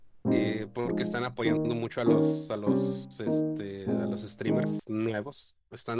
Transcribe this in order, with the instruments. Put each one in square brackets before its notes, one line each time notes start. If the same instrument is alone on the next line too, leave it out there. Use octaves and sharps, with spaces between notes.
[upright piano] A#2 G3 C4 D#4
F3 G#3 D#4
D#3 A#3 D#4
D#3 A#3 C#4
C3 G3 C#4
D#3 A#3 D#4
A#2 G#3 C4
D#3 G#3 D#4